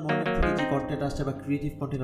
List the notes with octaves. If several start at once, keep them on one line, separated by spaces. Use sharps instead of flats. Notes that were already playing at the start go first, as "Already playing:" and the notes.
F#3 A#3
F#3 A#3
F3 G#3
C4 D#4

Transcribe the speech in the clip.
মনের থেকে যে কন্টেন্ট আসছে বা ক্রিয়েটিভ কন্টেন্ট